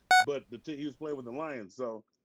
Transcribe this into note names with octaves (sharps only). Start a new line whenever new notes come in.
F#5